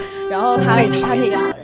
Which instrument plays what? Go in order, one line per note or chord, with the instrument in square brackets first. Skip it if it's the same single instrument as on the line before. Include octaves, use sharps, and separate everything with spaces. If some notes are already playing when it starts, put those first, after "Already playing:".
Already playing: [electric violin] G4
[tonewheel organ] C3 F#3 C4
C4 E4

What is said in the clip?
然后他他那。